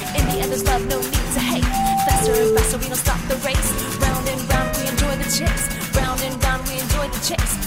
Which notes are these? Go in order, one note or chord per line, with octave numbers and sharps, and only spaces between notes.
F#5
G4
B3
G5
A4
A2 F#4
C3 A#3 D#5
C#5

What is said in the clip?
In the end, there's love, no need to hate. Faster and faster, we don't stop the race. Round and round, we enjoy the chase. Round and round, we enjoy the chase.